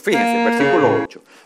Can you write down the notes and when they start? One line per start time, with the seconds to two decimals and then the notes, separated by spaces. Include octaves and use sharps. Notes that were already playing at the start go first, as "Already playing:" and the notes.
0.13 A#3
0.59 C#3
0.83 A2